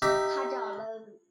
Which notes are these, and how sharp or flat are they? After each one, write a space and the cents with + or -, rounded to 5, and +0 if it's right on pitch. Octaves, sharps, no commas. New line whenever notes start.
D#4 -10 G4 -10 E5 +10